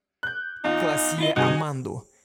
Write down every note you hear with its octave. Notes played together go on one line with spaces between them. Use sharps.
F#6 G6
E2 D#4 F4
E4 F4 D#5
G2 C3 D#4 F#4 G#4 G#5